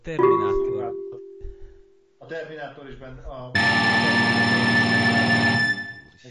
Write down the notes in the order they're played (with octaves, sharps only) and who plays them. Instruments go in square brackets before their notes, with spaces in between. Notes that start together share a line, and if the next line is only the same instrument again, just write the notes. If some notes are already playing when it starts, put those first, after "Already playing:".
[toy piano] F4 G4
[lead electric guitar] G2 A#2 [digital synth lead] A6